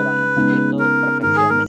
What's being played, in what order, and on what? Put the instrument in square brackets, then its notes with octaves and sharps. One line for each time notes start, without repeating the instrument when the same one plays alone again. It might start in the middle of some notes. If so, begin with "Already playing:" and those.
Already playing: [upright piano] C#3 G#3 D#4 [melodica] B4
[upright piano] C#3 G#3 B3 D#4
[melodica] A#4
[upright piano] G#2 D#3 G#3 [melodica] A#4
[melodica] G#4
A#4